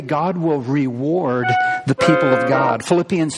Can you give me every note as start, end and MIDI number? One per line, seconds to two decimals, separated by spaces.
1.43 1.77 78
1.99 2.45 49
1.99 2.45 61
1.99 2.45 65
1.99 2.45 72
2.50 2.70 51
2.50 2.70 52
2.50 2.70 57
2.50 2.70 62
2.50 2.70 70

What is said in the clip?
God will reward the people of God. Philippians